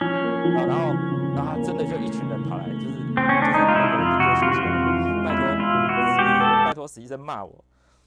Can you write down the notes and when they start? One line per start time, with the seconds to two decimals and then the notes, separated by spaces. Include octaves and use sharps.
0.01 F3 C#4
0.24 A#3
0.45 F3
0.67 C#3
0.90 F3
1.11 C#3
1.34 E2
1.55 A#3
1.78 E3
1.99 A3
2.22 C#3
2.44 E3
2.66 A3
2.88 C#3
3.09 A3
3.17 C4
3.29 A3 C#4
3.42 D4
3.54 G#3 D#4
3.68 F4
3.76 C3 E4
3.98 F2 F4
4.20 C3 F#4
4.42 C3 F4
4.52 F#4
4.62 F2 F4
4.86 E3
5.08 G#3
5.30 E2 E4
5.52 G#3
5.60 F4
5.74 B2
5.89 F#4
5.97 B3
6.19 G#3 G4
6.40 B3 A4